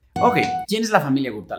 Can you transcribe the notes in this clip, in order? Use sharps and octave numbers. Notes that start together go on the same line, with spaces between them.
F#5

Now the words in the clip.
Ok, ¿quién es la familia Gupta?